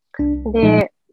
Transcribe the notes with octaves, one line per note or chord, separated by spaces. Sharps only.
C2 D4
A#2 F3 G#3 D#4